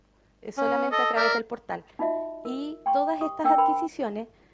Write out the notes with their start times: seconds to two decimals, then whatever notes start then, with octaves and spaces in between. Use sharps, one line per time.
0.57 C#4
0.92 A4 D#5
1.16 A#4 D5 E5
1.99 D#4 F4 F#4 D#5 E5
2.45 A#4
2.86 G5 C6 C#6
3.21 G4 C#6 D#6
3.44 D4 A#4 G5 E6
3.58 A#4 C5 G5 B5 C6